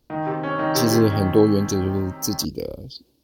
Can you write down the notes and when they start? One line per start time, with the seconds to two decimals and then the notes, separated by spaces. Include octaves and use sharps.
0.10 D#3
0.27 C3
0.43 C#4
0.59 D#3
0.75 C3
0.91 C3
1.08 D#3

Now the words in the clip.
其实很多原则就是自己的